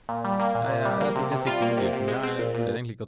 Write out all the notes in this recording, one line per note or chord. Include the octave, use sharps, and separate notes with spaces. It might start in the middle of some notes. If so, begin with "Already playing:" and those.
A#2
G3
A#3
A#2
A#2
G3
A#3
C3
C3
G3 F4
A#3
C3
C3
G#3
C4
A#2
A#2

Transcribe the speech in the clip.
Ja, jeg, jeg, tenker sitter, jeg sitter jo med Gylfi, men jeg vurderer egentlig ikke